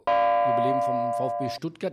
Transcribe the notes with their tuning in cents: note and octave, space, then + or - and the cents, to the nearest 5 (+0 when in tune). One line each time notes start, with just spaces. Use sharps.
D5 +0 F5 +0 B5 +40